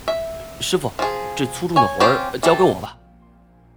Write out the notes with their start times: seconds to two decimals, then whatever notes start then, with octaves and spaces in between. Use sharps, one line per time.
0.08 E5
0.99 F3 G#4
1.76 C#5 G#5
2.00 C4 C#4 F4 G4 C5
2.43 E3 G4 A4